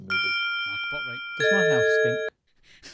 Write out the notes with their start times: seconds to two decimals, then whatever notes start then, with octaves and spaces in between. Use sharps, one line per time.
0.10 F6 D7
1.40 A4 D#5 G#6